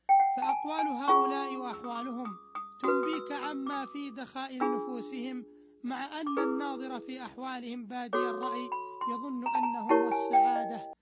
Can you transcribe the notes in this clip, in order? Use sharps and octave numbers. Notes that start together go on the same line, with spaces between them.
G5
F#5
A5
G#5
G#5
C#4 F4 G#4 C#6
E6
D#6
D6
D#6
D#6
F#4 B4 D#6
D#6
E6
E6
D6
D#6
D4 F4 G#4 E6
D6
E4 G#4 B4 D#6
F#4 A4 C#5 D6
C6
B5
C6
A#5
A5
A#5
E4 G4 A#4 C#5 A5
G#5
G5
D#5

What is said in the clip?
فأقوال هؤلاء وأحوالهم تنبيك عما في دخائل نفوسهم مع أن الناظر في أحوالهم بادي الرأي يظن أنهم والسعادة